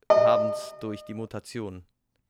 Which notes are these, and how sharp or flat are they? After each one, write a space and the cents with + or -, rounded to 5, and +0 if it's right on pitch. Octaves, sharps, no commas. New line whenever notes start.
D#5 -35